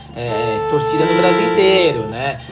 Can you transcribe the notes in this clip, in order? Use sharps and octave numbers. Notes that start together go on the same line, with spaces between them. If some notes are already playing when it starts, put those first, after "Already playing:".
A4
F3 E4 A#4